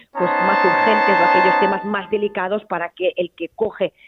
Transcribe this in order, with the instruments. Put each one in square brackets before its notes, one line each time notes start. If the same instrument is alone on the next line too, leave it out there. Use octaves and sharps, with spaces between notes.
[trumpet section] B3 C#4 D#4 C5 A5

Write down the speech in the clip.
pues más urgentes o aquellos temas más delicados para que el que coge